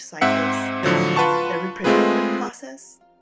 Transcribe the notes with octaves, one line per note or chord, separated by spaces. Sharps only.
G#2 C4 E5 F#5 C#7
A2 D3 F3 F#3
F4 B4 F#5 A5 C#6
G#3 A3 C4 F4 G#4 B4